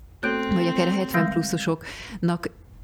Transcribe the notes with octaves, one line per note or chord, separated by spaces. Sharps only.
A3 B3 C4 F#4 C#5 F#6 G6 D7
D3 G3 G#3 F5 G6 A#6